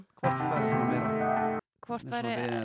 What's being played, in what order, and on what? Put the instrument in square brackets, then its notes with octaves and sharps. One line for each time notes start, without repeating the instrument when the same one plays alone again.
[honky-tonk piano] C3 [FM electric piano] G5 B5
[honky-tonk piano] D#3 [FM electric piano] F#5 A5
[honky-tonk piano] A3
C3
D#3
A3
[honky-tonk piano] D#4 [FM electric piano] D#5 F#5
[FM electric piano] E5 G5
[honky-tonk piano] A3 [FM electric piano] F#5 A5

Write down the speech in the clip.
hvort væri svona meira Hvort væri...